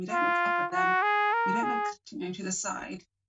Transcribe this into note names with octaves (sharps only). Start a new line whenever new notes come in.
F4
F#4
G#4
A#4
G#4